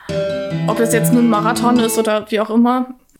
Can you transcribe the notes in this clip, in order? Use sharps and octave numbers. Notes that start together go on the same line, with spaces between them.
G3
C4
E3
G3
E3
A3
A3
A3
A4